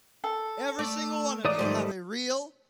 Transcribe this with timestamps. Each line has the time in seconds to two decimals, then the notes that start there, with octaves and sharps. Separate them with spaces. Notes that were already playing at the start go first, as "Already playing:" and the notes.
0.24 A4
0.79 A3 D5
1.45 E3 D#4 D5 D#6
1.59 G#2 D#3 F3 G3 A3 D#5